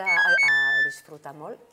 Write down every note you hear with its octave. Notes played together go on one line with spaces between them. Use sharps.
C#7
G#6
G6
C#7
A6